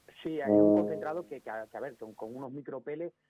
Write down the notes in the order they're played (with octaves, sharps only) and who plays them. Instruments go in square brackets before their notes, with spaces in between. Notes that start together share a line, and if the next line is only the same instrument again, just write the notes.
[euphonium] G#2